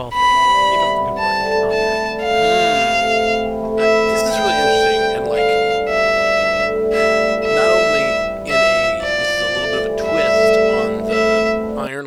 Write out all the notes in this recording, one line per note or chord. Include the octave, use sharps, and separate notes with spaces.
B3 B5
C3
G3
E4
B3
C3
C4 A5
D3
A3
E4 A5
C4
D3
A3 F5
C3
E3
C3
A3
C3
C4
E3
A3
E4 E5
C4
E3
C4 G5
D3
G3
E4
C4
D3
D4 F5
B2
G3
B2 E5
D4
B2
D4
A2
G3
F4 E5
D4
A2
G3 E5
C3
E3
D4
G3
C3
F4 E5
F3
C4
F3 D5
F4
F3
A3
G2
E3
D4 E5
A3
G2
C4
B2
A3
E4 E5
C4
B2
D4